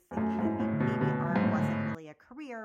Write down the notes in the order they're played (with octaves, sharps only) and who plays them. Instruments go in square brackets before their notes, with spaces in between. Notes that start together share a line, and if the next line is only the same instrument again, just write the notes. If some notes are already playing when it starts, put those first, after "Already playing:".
[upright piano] E2
[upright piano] F#2 [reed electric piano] A3
[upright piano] G#2
[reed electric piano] E4
[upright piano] A2
[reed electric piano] D3
[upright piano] B2
[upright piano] B2 [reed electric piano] D3
[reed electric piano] F#3
[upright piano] G#2
A2
[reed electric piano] D3